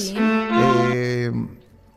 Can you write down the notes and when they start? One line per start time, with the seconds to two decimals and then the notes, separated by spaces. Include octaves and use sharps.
0.16 A3
0.52 F4